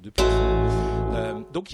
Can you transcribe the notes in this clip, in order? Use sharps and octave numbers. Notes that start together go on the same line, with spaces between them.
A1 F#3 G#3 A3